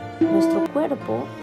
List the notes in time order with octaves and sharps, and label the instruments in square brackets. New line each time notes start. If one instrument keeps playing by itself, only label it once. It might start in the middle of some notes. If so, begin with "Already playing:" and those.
[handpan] E4